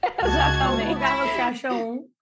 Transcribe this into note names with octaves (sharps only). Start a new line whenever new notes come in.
C#2 F#4 A5 G#6
E4